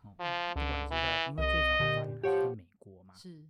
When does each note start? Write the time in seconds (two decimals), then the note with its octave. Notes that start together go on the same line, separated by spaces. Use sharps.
0.20 F3
0.56 C#2 D3
0.91 E3
1.38 C2 D#5
1.79 A#2 D3 G4
2.23 F3 G4 C#5 F#5